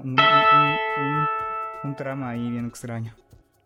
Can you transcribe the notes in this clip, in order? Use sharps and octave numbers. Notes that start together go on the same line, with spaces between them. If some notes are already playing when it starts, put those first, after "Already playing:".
A4 E5